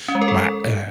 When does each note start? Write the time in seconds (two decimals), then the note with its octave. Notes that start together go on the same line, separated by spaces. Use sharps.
0.08 C#4
0.15 G#3
0.21 A#4
0.28 A4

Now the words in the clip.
Maar eh,